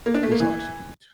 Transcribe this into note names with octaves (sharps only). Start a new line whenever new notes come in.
A#3
D4
A3
A#3
E3